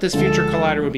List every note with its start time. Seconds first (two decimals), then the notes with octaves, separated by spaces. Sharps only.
0.13 D2 D3 F3 G#3 D4 A4
0.77 A3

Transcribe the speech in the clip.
this future collider would be